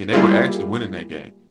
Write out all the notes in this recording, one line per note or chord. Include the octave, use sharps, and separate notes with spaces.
G3 G#3 A#3 E4 F4 G#4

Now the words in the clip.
and they were actually winning that game.